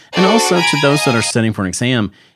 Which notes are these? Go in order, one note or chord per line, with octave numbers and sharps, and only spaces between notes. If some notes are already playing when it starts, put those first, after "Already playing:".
D4 F#4 A4 C5 D5
G#5 A#5 B5 G#6 D7
D#5 F5 G#5 A#5 D#6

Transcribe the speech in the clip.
And also to those that are studying for an exam,